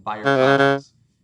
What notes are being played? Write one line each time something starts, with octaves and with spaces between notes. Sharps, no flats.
C#3
C3
C#3
C#3